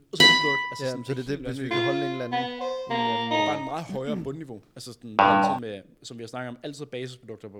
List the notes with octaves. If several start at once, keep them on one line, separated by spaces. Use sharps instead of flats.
B5
F4
B3
C5
A#3
D#4
G2